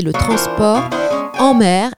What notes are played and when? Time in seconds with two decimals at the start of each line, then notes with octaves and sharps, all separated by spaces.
0.14 F#3 A#3 B3 C#5 F5
0.30 E3 D4 F4 A#4 C5
0.75 B2 E4 F5
0.91 D#3 B3 D4 E4 C5
1.10 G#3 C#4
1.34 C#5 G5 G#5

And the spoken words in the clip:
le transport en mer